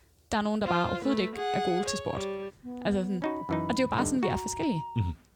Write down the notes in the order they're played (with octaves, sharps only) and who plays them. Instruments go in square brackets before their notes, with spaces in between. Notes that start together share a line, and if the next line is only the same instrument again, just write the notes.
[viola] F4 C5
A3 B4
G#4 F#5
C#5
G3
[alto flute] B3
[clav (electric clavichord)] C#4 D#4 F#4 [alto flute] B5
[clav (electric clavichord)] F#2 E3 D#4
G2 D3 D#4
[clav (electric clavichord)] F#4 [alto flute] A#5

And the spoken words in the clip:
der er nogen, der bare overhovedet ikke er gode til sport. Altså sådan, og det er jo bare sådan, vi er forskellige. Mm-hmm.